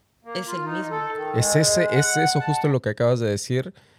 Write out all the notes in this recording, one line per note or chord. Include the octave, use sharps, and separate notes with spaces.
A#3
F4
D#4
A4
D#3
G#3
G#3
F#5
A5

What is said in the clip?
es el mismo. Es, ese, es eso justo lo que acabas de decir,